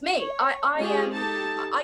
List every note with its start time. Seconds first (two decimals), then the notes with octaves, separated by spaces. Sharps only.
0.19 C#5
0.77 G#3 C#4 F4 G4 G#4
1.14 D#4 G4 A4 A5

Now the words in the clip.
me. I, I, um, I